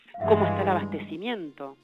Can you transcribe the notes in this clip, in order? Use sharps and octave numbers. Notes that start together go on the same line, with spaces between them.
F5
G2 E3 G#3 E5 F#5
D#5 F5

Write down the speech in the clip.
cómo está el abastecimiento.